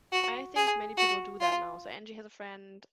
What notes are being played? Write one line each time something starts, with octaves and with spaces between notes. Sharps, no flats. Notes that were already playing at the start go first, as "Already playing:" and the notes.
F#4
G#4
F#4
F4